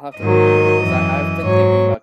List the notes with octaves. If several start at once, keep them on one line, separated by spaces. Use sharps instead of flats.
G#2 D#3 F#3 D#5
F#2 E3
G#2 F#3 C#5